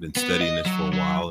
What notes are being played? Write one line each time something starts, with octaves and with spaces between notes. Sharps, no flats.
B3
D#5
F#3
F#3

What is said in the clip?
been studying this for a while,